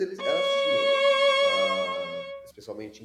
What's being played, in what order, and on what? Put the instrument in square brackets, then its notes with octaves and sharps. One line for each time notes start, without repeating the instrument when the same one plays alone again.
[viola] C#5 C#6